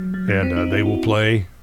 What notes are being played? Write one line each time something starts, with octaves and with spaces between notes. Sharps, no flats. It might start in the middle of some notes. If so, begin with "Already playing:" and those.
Already playing: F#3
F#3
G3
C4
D#4
E4
F#4